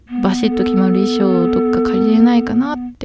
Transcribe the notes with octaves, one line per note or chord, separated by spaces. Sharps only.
B3
A4